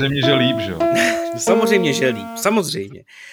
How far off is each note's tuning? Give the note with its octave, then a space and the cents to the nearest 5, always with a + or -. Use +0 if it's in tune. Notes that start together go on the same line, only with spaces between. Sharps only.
E4 +15
E4 +35
A#3 -30